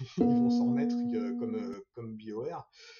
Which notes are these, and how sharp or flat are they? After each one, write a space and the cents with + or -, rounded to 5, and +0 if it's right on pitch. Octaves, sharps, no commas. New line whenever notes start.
B3 -45